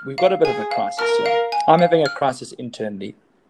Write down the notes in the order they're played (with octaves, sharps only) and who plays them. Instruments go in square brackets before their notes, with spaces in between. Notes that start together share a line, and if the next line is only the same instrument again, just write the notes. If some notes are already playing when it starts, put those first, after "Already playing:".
Already playing: [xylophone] F6
F5
[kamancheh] G#4 [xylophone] G#5
[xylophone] F5
[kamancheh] A#4 [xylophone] F6
[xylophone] F5
G#5
F5
F6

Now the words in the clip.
We've got a bit of a crisis here. I'm having a crisis internally.